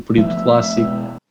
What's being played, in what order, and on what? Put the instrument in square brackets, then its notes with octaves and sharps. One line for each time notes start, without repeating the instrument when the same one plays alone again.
[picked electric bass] F3 A3 B3 [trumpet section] E5
[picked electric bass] B2 G#3 B3